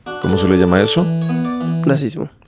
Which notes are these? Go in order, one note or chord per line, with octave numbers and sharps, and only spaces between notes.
D4 F#4
B4
A4
D4
A4
D4
A4
E3
C#5
B3
D5
E3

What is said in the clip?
¿Cómo se le llama eso? Racismo